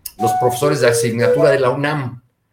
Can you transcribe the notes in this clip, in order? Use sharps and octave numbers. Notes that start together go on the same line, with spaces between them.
F#5
G4
A#4
B4
E5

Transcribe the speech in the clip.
los profesores de asignatura de la UNAM,